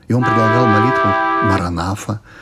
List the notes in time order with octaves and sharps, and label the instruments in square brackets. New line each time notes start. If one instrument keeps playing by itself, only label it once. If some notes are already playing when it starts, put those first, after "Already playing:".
[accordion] E4 G4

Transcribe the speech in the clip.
И он предлагал молитву «Маранафа».